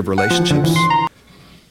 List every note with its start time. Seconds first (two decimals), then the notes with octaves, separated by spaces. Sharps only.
0.18 F#5
0.31 F3
0.51 D3
0.64 E3
0.76 C6
0.90 A#5